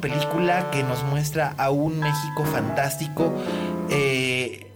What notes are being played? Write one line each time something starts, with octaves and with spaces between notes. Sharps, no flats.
D3
A5 B5 E6 G6 G#6
C#2 F#2 D#3
E5 G#5
F#3 G3 B3 G#4 D#5
F2 F3 G3 G#3 D4 E4
D6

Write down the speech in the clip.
película que nos muestra a un México fantástico. Eh,